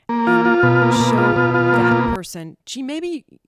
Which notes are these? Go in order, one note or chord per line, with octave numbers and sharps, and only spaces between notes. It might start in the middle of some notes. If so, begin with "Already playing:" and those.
A#3
F4
F4
B2
A#3
B2
F4
B2
F4
A#3
B2